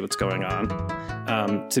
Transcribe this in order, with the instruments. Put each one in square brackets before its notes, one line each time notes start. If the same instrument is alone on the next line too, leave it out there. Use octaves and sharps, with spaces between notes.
[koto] G#4
[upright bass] B2
[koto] E3
[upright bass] A2 [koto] G#4
[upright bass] F#2
[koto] E3
[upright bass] F#2
[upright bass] G#2 [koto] E4
[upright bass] A2 [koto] F#4
[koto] C#4
A3